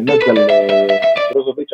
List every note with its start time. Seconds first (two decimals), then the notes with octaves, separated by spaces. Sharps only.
0.09 A4
0.22 B4
0.37 D5
0.50 E5
0.70 E5
0.90 E5
1.04 E5
1.18 D5